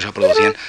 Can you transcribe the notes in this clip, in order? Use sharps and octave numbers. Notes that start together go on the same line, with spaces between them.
C#5
D#5
A4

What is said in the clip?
eso producían